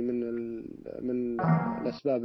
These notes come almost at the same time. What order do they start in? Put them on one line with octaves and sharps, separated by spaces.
F#3 E3 A#3